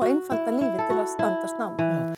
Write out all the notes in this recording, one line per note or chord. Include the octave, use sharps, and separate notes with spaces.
F#4
E4
E4
A4
F#4
E4
E3